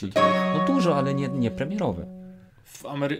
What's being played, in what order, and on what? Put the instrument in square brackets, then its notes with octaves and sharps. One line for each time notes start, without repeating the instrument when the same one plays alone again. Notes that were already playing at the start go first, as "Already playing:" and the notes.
[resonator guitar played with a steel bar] F#3 C#5 D#5